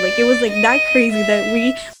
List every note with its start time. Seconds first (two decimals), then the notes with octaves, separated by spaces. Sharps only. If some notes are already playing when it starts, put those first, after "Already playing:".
Already playing: D5
0.51 D#5
1.12 E5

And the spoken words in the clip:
Like it was like that crazy that we